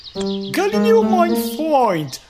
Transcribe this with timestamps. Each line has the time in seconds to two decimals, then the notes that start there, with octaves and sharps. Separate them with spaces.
0.15 G3
0.73 G#3
1.01 A3
1.29 A#3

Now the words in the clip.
Galileo mein Freund,